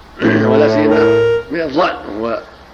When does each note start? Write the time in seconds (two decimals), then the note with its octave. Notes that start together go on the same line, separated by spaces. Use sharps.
0.22 A2 A3
0.90 A#4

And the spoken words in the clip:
ولا سيما من الضأن وهو